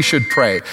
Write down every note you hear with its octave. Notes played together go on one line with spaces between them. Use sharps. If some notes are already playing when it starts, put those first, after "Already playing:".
Already playing: C7
A#6